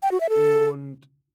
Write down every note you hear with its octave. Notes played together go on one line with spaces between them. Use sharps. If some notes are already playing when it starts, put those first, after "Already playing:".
G5
F#4
E5
A4